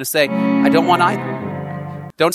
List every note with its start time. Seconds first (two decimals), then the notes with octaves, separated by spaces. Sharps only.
0.22 C#3 F#3 A3 C#4 E4
0.82 C3 E3 G#3 B3 D#4
1.43 G2 D3 F3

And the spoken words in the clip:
to say, I don't want either. Right? Don't